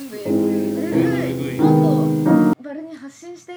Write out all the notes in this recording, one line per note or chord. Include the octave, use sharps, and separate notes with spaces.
G#2 E3 G#3 C4
E2 C3 F3
C3 D#3 G#3 B3
D3 F#3 A#3 D#4